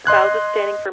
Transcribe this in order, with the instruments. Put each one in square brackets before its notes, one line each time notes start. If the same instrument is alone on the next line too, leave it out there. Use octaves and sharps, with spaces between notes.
[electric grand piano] D#5 C6 F#6 G#6